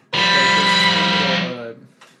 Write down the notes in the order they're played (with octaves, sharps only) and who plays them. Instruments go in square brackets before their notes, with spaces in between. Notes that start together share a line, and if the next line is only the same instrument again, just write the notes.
[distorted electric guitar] F3 G3 [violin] B5